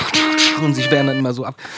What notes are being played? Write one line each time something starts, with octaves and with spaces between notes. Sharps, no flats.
D#4
D5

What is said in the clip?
und sich werden dann immer so ab.